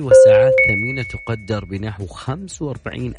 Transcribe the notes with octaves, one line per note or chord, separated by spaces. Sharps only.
C5
C#7